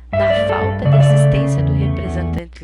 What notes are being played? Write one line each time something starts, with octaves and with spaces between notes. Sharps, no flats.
G2 E5
D5
A3
A4
G2
C#3 D5
E5
D5
A3
C#3
E2
A3
E2